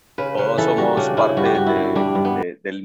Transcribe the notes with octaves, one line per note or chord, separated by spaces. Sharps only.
C#3 B4
C#3 B4
E3 A4
G3 F#4
C#3 D4
C#3 E4
G2 F#4
G4
G2 F#4
E4
D3
G3 D4
G2
B3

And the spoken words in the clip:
todos somos parte de, del